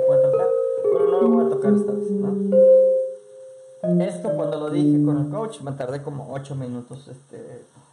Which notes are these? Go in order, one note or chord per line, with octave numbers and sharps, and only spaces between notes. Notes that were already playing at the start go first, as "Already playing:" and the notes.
Already playing: C5
A#4
A#4
G#4
G4
G#4
A#3 G4
G#3 G#4
G3
C5
F3 D#5
D#3 D5
D3